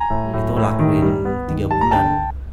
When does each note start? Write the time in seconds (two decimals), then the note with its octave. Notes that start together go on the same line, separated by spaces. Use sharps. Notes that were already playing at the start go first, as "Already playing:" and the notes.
Already playing: G#5 A#5
0.10 A2
0.33 A2
0.56 A2
0.79 D#3
1.02 G3
1.25 B3
1.48 D#3
1.71 G3 A5
1.81 A#5
1.91 D3 G5 A5